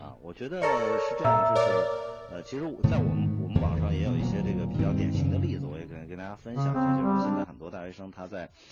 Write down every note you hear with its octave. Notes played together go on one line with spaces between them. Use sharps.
A4 A#4 C#5 D5
A#2 E5 A#5 E6
A#4 C#5 D5
G#2 D#3 A3 B3
E2 D#3 A#3
B2
D1 A#2 F#3
G2 D#3 C4
F#2 C#3
C#3
C4
G3
D4